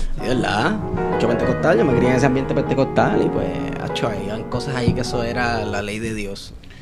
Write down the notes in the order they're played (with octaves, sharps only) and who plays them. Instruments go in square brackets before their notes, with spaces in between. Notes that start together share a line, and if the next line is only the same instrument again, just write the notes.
[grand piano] G#2 F#4
D#3
F#3
A#1
F#3 G#4
A#1 F#4 A#4
A#4
D#3 G#4 B4
D#3 C#5 E5
D#2 B4 D#5
A#3
A#3 G#4
D#3 A#4
A#3 G#4 B4
D#2
D#2
D#3
A#3 G#4
F#3 G#4
E2 G#4
C#3 F#4 A#4
C#3
F#3
C#3
C#3
A#3 G#4 B4
B1
A#3
B1
F#3 F#4 A#4
A#2
F#3
B1
F#4
F#1 G#4
F#1 G#4
F#2
F#4 A#4